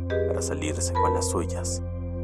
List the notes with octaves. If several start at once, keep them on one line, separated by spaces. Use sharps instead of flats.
G4 G#4 B4 D#5
A#4 B4 A5 B5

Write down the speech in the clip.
para salirse con las suyas.